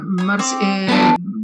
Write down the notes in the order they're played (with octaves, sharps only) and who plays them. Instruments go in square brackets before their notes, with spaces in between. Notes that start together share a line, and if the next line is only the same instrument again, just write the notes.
[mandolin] C#5 D#6
C4 G5 D6
[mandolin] A3 D5 A5 [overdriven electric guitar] B3 D4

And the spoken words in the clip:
Marce- eh,